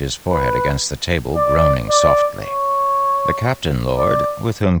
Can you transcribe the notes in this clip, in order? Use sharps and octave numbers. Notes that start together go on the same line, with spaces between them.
B4
D5
D5
C#5
D5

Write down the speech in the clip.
his forehead against the table, groaning softly. The captain lord, with whom